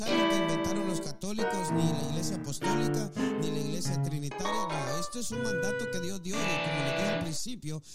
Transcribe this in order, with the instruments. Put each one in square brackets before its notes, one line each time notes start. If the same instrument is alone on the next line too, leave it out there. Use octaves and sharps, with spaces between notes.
[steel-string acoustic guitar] E2 G3 A3 E4
[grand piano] D#4 F#4 F#5 [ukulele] A#4
[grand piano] C2 F2 A#2 [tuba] E3
[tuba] D#3
[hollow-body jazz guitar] D3 F4 A#5
G#3 C4 A4
C#3
[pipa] G#4
E3 C#5 A#5 C#6
G3 A3 C#4 F4
D5
[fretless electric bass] G#2 C3 [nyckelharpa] B4 B5
[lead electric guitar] E3 D4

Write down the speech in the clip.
algo que inventaron los católicos, ni la iglesia apostólica, ni la iglesia trinitaria, no, esto es un mandato que Dios dio y como les dije al principio,